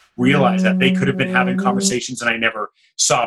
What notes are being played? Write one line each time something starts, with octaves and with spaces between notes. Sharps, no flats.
F#3
F#3
G3